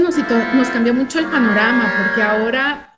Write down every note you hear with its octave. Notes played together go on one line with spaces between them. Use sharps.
G3 B3 C4 E4 F4 A4
G3 A#3 C#5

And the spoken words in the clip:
nos, nos cambió mucho el panorama porque ahora